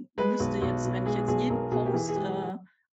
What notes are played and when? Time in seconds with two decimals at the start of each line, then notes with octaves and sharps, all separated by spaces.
0.18 G#3 B4
0.40 B1
0.62 B1
0.84 B2
1.06 G#3 G#4
1.28 B1 G#4
1.50 B1 A#4
1.72 B2 G#4
1.86 G4
1.94 E3 G#4
2.09 G#4
2.15 G#3 G4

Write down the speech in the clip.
müsste jetzt, wenn ich jetzt jeden Post äh,